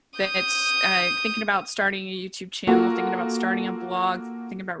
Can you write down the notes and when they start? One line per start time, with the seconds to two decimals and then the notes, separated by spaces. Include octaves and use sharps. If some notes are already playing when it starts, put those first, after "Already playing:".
0.19 D#6 G6
2.67 A#3 F4 F#4 A4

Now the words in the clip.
that's uh, thinking about starting a YouTube channel, thinking about starting a blog, thinking about